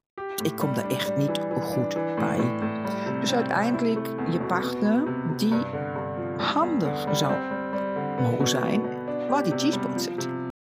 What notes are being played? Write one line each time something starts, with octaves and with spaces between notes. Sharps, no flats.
G4
A2
G3
D4
G3
E3
E3
D4
E3
A2
A2
A2
G3
C3
C4
C3
E4
A3
E2
B2
B3
B3
C3
C3
G2
D3
G2
F3
G3
E2
D3
G3
C4
G3
G3
D3
B3
B2
B2
B2
D4
G4
C3
G3
F3
C3